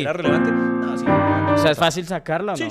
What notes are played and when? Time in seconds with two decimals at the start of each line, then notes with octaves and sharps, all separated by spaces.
0.24 A#2 F3 C4
1.06 G2 D#3 G3 D4
1.27 D#4
1.47 D4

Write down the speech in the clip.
era relevante. No, sí, realmente. O sea, no ¿es fácil sacarla o Sí, no?